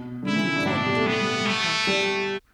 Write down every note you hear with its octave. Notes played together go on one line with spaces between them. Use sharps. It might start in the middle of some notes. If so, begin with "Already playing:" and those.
Already playing: B2
D3
C#3 E4
E3
G2
A2 D4
B2
G3
A3
G3 B3
A3
G3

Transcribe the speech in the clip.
見に行こうってんなんか結構